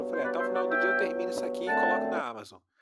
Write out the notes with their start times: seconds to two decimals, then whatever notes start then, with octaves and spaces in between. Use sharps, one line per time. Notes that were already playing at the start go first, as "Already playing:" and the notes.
Already playing: G2 F#3 B3
0.12 C5
0.23 B4 D5
0.39 C5 E5
0.54 D5 F#5
0.70 E5 G5
1.66 F#2 D3 A3 C4 F#5 A5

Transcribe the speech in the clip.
Eu falei, até o final do dia eu termino isso aqui e coloco na Amazon.